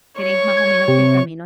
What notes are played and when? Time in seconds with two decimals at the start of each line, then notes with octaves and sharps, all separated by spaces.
0.19 C#5 C#6
0.57 G#6
0.88 C3